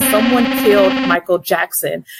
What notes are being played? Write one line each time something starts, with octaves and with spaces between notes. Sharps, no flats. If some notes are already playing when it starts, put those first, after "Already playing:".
C4 C#4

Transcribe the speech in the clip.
someone killed Michael Jackson.